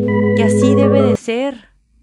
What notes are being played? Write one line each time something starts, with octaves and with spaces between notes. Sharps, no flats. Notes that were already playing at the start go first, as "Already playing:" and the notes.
Already playing: G#2 G#3 B3
B5
B5
C#5
D5
E5